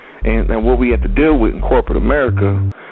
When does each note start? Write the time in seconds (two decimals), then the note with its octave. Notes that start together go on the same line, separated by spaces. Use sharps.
0.22 F#1
0.62 G1
0.91 B1
1.03 D#1
1.30 E1
1.59 F#1
1.88 G1
2.28 G2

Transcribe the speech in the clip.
and, and what we have to deal with in corporate America,